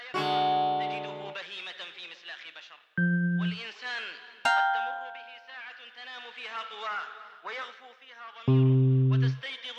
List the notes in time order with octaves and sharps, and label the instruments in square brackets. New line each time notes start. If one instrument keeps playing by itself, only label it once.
[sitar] D3 G#3 F#4
[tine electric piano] F3 G6
[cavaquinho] F5 G5 A#5
[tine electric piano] C3